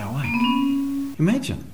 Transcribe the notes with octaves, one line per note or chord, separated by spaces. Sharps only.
A#3
B3
C#4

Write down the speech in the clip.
awake. Imagine